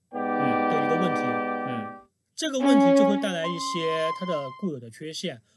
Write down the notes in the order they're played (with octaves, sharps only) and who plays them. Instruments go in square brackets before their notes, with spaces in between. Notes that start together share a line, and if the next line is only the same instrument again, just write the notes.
[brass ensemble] G#2 B3 D#4 G4 D5 G5
[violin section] C#4
C6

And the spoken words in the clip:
嗯的一个问题，嗯，这个问题就会带来一些它的固有的缺陷，